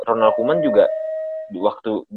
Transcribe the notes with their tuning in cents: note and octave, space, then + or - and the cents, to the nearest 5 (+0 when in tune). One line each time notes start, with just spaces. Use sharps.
D#5 -40
D#5 +30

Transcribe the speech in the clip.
Ronald Koeman juga waktu